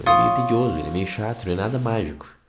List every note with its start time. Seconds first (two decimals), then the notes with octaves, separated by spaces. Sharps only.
0.06 F4 C#5 D#6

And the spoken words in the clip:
Ele é meio tedioso, ele é meio chato, não é nada mágico.